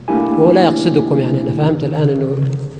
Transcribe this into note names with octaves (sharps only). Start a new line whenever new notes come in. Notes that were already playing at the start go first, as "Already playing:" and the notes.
A3 A#3 D4 E4 G4 G#5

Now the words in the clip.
وهو لا يقصدكم يعني. أنا فهمت الآن أنه